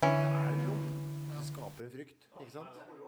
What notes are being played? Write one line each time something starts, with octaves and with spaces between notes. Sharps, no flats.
D3 E3 C#4